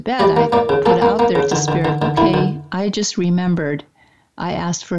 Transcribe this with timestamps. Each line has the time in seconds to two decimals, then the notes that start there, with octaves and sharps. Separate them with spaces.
0.20 G3 D5
0.37 A#3
0.52 A#3 D5
0.69 C#3
0.86 A#3 A4
1.02 A#3
1.19 A#3
1.35 C#3
1.52 D3
1.68 D3
1.85 D3
2.02 D3
2.17 D3 E4
2.34 D3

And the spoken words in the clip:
bed I put out there to spirit, okay, I just remembered I asked for